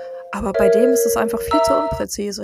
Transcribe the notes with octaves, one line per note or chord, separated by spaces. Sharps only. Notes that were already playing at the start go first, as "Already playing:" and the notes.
Already playing: C5 F5
A#4 C#5 E5
E5 A#5 E6